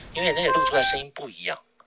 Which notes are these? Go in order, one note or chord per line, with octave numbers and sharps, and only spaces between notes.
A#5
C5
G5